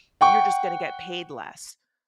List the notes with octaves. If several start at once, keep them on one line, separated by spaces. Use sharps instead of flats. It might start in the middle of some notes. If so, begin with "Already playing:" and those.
F#5 G5 C#6